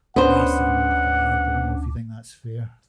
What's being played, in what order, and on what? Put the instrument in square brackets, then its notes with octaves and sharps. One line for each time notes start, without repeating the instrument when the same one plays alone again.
[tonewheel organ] D2 [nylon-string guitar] B3 C5 [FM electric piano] C#4 D4 [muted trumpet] F#5